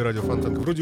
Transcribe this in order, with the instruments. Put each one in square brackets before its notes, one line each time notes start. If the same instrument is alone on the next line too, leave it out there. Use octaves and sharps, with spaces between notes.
[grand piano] E2 C#3 G3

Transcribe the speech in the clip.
радио Фонтанка. Вроде